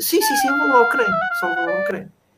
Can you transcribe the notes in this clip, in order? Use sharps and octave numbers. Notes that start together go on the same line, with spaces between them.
A5
G#5
G5
F5
F5
F5
E5
F#5
F5
F#5
F#5
D5